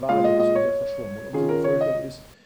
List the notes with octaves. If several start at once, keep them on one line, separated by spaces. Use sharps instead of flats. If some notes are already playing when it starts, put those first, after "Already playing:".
A#2 G#3 F4 F5
D#5
D#5
C#5
D#3 C#4 F4 G#4
A#4
C#5
D#5